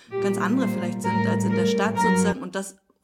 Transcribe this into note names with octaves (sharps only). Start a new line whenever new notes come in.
A#2 G3 G4
C5
A2 G3 A#4
A#4
G2 F#3 A#4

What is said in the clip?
ganz andere vielleicht sind als in der Stadt sozusagen und das